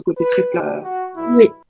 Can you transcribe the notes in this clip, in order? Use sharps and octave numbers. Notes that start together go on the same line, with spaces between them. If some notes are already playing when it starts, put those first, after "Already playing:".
B4
C#2 B2 F#3 A3 G4
F#4
B1 B2 G3 E4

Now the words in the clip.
côté triple. Oui,